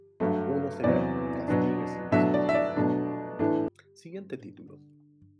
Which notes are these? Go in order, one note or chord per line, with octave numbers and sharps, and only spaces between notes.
G2 F#3 A3
E2 C3 F#3 C4 D5
B2 F#3 B3 D4
B2 F#3 A3 D4 E5
D5
E5
D5
B2 F#3 A3 D4
A2 E3 A3 D4